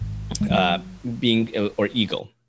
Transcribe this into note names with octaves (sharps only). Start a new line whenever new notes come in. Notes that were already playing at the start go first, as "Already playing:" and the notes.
Already playing: G#1 G#2
G#3
F#3